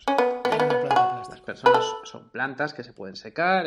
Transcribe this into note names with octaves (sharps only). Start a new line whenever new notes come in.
C#4
B3
B3
A3
B3
B3
G#4
F#4
B4
A4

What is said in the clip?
sé. Bueno, Era una planta de las plástico. personas son plantas que se pueden secar.